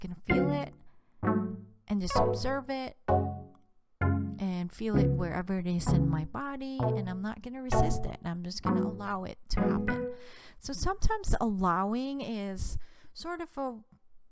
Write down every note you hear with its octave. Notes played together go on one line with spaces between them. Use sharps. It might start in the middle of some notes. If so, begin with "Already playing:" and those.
D2 D3 F#3 B3 F4 F5
G#2 F#3 A3
C#5
G#2 F#3 A3 B3 B4
F#2 C#3 G#3 F#4
F#2 C#3 G#3 F4
C#2 C#3 F3 B3
C#2 C#3 F3 B3
B2 A3
B2 A3 F#4
G#2 F#3 B3
G#2 F#3 G#3 B3 G#4
B3 B4